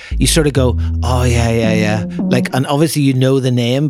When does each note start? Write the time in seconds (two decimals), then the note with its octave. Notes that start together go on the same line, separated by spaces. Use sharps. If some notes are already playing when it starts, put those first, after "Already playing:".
0.11 G#1
0.57 E2
1.63 F3
2.19 F#3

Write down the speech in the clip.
you sort of go, "Oh yeah, yeah, yeah." Like, and obviously you know the name,